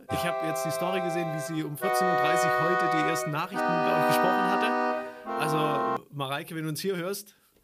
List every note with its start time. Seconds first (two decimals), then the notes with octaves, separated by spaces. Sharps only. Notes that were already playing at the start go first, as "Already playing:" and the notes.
0.09 G4 C5 E5 G5
1.81 F#4 B4 D#5 F#5
3.53 B3 D#4 G4 B4 D#5
5.25 A3 C4 F4 A#4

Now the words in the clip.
Ja. Ich habe jetzt die Story gesehen, wie sie um 14.30 Uhr heute die ersten Nachrichten, glaube ich, gesprochen hatte. Also, Mareike, wenn du uns hier hörst,